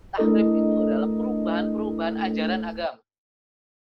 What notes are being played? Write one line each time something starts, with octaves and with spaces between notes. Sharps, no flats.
A3 D4 E4 A4 A#4 D#5